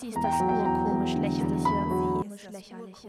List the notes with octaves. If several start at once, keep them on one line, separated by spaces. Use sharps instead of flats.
E2 A#5
G5
A#5
F#3
G5
E2 A#5
E2
D3
E2
E2 B5
F#3